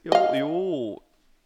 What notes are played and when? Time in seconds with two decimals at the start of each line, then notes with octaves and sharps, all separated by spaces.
0.12 D#5 F5